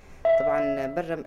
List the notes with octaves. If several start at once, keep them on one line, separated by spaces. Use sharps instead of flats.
E5